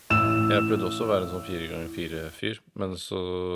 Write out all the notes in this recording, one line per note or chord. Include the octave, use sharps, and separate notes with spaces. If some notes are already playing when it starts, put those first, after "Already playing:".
A1 E6 E7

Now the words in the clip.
Jeg prøvde også å være en sånn fire ganger fire-fyr, men så,